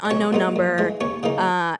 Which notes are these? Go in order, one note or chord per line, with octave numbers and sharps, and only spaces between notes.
D#5
B1 C#4 C#5
A#2 G#3 B3 D#4
F#2
E3 G#3
D#2 C#4 C#5
C#3 E3 A#3 D#4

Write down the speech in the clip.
unknown number, uh,